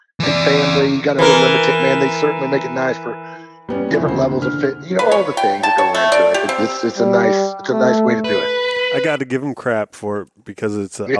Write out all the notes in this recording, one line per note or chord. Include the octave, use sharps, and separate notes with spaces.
E3 D5
E3 A#4
G3 B3 C#4
E3 F3
D2 C#3 A#3 C5
D3
D3 F6
B4
C#5
G5
A5
C#5
A3
D5
G4
C4
G3
A3
B4